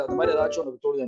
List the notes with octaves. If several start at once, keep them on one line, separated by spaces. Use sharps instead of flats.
F#4
A4
D5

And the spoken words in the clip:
அந்த மாதிரி ஏதாச்சும் உனக்கு தோணுது.